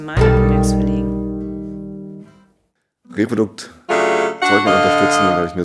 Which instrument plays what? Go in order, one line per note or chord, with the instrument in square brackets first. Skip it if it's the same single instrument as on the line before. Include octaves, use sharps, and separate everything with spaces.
[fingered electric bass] B1 [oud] D#3 G3 A4
[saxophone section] C#3 F#3 A3 D4 F4 G#4
D4 F#4 F#5
D3 D#5 F5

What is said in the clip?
meine Comics verlegen. Reprodukt sollte man unterstützen, weil ich mir